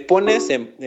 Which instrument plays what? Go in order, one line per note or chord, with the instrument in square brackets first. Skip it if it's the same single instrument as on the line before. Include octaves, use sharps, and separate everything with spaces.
[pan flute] F#4
[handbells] D4 F#4 B4 F5 [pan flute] G#4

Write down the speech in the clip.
pones en,